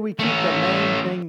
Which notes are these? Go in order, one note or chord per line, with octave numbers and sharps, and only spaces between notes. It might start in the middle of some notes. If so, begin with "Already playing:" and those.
A3 C#4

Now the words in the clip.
we keep the main thing